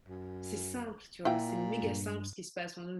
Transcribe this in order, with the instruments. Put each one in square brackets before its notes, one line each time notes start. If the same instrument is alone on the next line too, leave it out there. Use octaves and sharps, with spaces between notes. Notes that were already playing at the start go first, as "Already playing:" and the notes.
[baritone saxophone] F#2
[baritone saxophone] A#2 [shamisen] E4 F4 G5
[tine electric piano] G2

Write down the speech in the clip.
C'est simple, tu vois, c'est méga simple ce qui se passe.